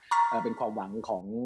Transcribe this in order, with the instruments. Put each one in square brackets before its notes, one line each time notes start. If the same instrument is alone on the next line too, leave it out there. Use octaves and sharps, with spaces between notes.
[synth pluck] A#5 C#6 F6 A6 B6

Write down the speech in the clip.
เอ่อเป็นความหวังของ